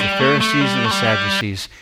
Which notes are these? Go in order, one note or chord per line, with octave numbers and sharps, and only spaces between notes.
G3
A3
A3
G3
A3
G3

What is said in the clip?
the Pharisees and the Sadducees,